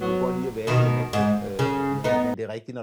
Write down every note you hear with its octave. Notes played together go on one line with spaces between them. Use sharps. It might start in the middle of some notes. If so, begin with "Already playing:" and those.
Already playing: F#3 B3
B2 D#3
G#2
C#3
B3 D#4